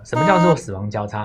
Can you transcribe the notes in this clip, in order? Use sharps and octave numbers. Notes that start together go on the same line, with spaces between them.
D#4